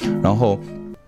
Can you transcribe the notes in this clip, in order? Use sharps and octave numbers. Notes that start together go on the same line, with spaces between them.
D#3 G#3 B3 F4